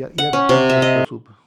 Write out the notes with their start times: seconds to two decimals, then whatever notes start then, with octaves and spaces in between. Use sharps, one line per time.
0.18 F#5
0.33 C#4
0.49 C3
0.70 E5
0.82 D#5